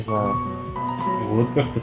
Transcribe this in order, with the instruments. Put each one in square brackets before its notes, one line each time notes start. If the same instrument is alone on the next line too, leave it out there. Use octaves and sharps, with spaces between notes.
[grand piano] C#6
B2
C#6
F#3
B2 B5
A#5
B5
F#3
B2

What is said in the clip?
знаю. Вот как-то